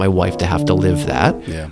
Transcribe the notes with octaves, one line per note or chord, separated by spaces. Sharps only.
F#2 D#3 B3 C#4 F4 C#5
D3
A#3 B3 E4 G#4 A#4